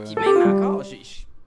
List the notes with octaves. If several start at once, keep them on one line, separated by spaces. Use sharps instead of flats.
A4
G4
F4
G3